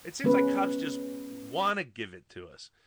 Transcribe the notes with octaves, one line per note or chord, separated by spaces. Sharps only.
G#3 B3 C#4 B4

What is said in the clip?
It seems like cops just want to give it to us.